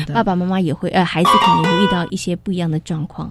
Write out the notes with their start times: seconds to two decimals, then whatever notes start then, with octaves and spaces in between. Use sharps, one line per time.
1.25 C5 B5 C#6 D6
1.42 A#5 D6
1.64 B4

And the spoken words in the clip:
爸爸妈妈也会，呃，孩子可能也会遇到一些不一样的状况。